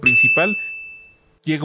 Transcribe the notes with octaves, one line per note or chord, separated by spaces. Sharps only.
E7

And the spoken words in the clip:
principal, llega